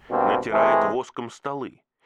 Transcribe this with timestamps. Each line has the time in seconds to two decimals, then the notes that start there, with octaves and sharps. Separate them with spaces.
0.11 G2 B2 A#3 C4
0.52 C3 E3 G#3 A3